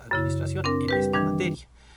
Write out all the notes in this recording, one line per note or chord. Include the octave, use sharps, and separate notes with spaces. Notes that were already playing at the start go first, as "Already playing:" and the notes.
F#2 C#3 E4
C4 D4 A#4
G3 G4 B4
D#3 E3 G3 D4